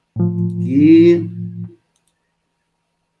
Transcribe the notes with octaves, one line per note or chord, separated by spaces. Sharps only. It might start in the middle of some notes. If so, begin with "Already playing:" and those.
A2 F3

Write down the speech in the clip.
E